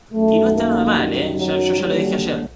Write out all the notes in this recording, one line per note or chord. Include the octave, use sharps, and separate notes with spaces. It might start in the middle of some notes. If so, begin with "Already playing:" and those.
F#2 D#3 A3
A#3
G3
F#3
D#2 D3 G3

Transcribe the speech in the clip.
Y no está nada mal, ¿eh? Yo ya lo dije ayer.